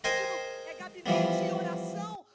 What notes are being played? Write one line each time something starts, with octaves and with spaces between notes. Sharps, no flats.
A#4 C5 D#5 G5 G#5 C6
E3 F3 G3 B3